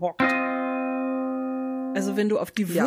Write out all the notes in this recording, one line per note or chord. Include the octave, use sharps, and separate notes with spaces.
C4 F4 D#5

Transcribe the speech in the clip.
hockt. Also wenn du auf die Ja.